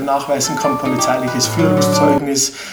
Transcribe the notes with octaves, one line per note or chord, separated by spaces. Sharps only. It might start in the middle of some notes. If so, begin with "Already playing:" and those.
A4
D5
D#4
G4
B4
A2
F#3
D3
D4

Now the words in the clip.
nachweisen kann, polizeiliches Führungszeugnis